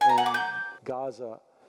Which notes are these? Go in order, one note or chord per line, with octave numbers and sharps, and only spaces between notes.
G#5
A#5
F#5
D6
G6